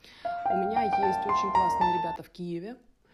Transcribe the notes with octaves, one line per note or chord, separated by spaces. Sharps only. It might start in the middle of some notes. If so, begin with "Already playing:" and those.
F5
G5
F5
G5
G5
A5
C6
A#5
A5